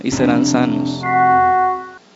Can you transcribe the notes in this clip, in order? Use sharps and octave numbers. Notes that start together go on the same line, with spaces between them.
F2 C3 C4 D4
F#4 B6 C7